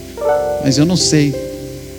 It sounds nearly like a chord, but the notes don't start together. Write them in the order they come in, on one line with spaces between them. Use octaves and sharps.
A#4 D5 A4 F#5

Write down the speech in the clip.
Mas eu não sei